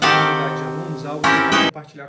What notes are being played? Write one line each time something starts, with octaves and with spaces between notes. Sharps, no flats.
D#3 C4 G4 A4 F5 F#5
C4 C#4 E4 G4 A#4
C#4 D#4 E4 B4 G5